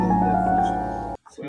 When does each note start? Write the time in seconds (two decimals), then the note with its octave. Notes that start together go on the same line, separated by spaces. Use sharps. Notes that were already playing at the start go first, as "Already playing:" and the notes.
Already playing: A1 A2 F#3 A5 A#5
0.10 G#5
0.22 F#5
0.34 F5
0.46 F#5
0.58 G5